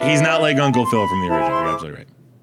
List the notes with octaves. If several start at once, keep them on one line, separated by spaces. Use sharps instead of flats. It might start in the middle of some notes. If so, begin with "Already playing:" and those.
Already playing: D4 F4 B4 E5
G#5
A5
C6
B5
E4 G#4 C5 A5
G#5
C6
D6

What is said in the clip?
he's not like Uncle Phil from the original. You're absolutely right.